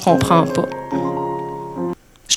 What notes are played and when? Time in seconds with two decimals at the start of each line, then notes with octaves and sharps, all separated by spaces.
0.08 C#3 G#3 C4 C5
0.23 C5
0.29 C#5
0.50 C5
0.71 A#5
0.92 C#3 F3 G#3 C#4 F4 A#5
1.05 C6
1.17 A#5
1.76 F3 C4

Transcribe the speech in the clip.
comprends pas. Je